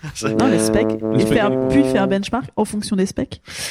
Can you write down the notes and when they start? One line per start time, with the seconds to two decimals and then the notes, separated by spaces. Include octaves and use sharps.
0.23 A2
1.01 A2
1.41 C3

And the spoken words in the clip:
non, les specs. Les et specs faire, uniquement. puis faire benchmark en fonction des specs.